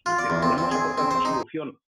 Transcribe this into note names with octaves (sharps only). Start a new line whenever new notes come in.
F4
D5
E2
C4
C4
G#4
C4
C5
D#4